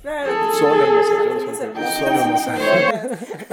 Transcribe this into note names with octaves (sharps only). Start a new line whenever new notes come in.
G#4 A4
D#4 G5
C5 C#5